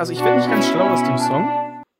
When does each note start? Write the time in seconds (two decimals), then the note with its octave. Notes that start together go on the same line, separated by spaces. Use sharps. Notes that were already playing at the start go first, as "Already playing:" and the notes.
Already playing: B2
0.17 D4 F#4
0.46 C#4 E4
0.75 C#4 E4
1.19 D4